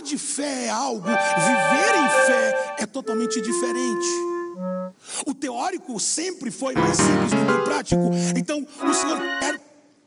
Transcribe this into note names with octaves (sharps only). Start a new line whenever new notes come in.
D5 G5 A5
C#5
C5
A4
F4
F#3
C#2 G#2 E3 F4 B5
F#2 A#2 D#3 G3 D#4 F4
C#3 G#3 A3 C#4
G4 G#4 B4 C6 F6
F3
C#4 E4 F#4 D#6
F4 F#6 A#6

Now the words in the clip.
de fé é algo, viver em fé é totalmente diferente. O teórico sempre foi mais simples do que o prático, então o Senhor quer